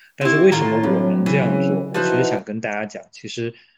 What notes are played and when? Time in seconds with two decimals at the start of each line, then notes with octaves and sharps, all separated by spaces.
0.21 C4 E4 G4
0.52 A2 D#3 F4 A#5
0.83 G2 F#3 C4
1.26 C#3 E3
1.94 F3 D#4 E4 F#4 B4 C5